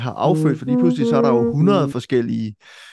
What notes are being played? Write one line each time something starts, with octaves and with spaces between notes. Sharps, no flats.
D#3
B3
A#3
C#3